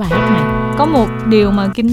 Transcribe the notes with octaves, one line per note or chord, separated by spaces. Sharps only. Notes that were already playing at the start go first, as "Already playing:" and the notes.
B2 A3 B4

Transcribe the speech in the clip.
bài hát này. Có một điều mà kim